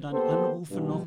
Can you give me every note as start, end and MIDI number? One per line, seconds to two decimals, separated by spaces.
0.13 0.53 58
0.13 0.53 59
0.13 0.53 67
0.13 0.53 69
0.13 0.53 72
0.71 1.01 43
0.71 1.01 47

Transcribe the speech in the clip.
dann Anrufe noch, mhm.